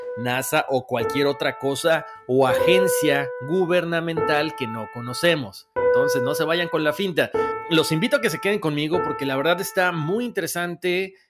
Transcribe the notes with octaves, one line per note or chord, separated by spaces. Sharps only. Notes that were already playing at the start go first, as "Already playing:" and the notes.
Already playing: B4
A4
C5
B4
A4
B4
A4
A4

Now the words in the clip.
NASA o cualquier otra cosa o agencia gubernamental que no conocemos. Entonces, no se vayan con la finta. Los invito a que se queden conmigo porque la verdad está muy interesante